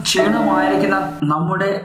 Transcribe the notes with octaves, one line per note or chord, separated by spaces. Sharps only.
A2 D#3 D4 E5 A#6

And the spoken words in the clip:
ക്ഷീണമായിരിക്കുന്ന നമ്മുടെ